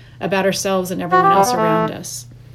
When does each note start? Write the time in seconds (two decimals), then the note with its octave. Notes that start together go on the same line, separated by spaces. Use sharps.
1.12 F#4
1.23 G4
1.34 G3
1.45 B3
1.57 A3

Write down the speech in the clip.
about ourselves and everyone else around us.